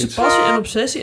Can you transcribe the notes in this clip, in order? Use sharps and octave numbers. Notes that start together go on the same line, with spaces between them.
F4 A#4 D#5